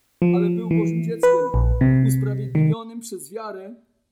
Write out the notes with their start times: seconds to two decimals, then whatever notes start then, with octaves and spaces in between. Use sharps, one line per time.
0.22 F3
0.71 E3
1.23 B4
1.54 A#1
1.81 C3
2.55 D#3